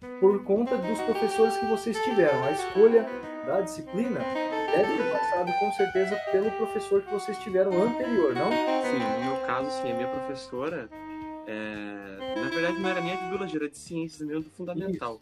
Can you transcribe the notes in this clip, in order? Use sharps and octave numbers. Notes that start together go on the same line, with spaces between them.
B3
C4
D#4
F#4
G4
G4
A4
G4
A4
G4
F#4
E4
C4
B3
D#4
C4
B3
C4
D#4
A4
G4
A4
B4
A5
G5
F#5
E5
D#5
G4
G4
F#4
D#4
E4
F#4
D#4
C4
B3
C4
C4
C4
D#4
C4
E4
E4
E4
F#4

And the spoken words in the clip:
por conta dos professores que vocês tiveram. A escolha da disciplina deve ter passado com certeza pelo professor que vocês tiveram anterior, não? Sim, no meu caso, sim, a minha professora, é... na verdade não era nem a de biologia, era de ciências mesmo do fundamental.